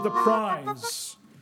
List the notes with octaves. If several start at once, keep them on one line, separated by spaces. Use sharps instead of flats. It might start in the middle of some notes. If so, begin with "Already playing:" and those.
Already playing: A#3 F4
F#4
A#4
F#4
G#4
A#4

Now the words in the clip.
the prize